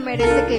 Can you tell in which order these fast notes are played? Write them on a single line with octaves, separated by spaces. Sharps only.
A#4 A4 F4 D4